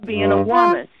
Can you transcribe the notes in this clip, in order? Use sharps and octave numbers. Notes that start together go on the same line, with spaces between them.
G2
F4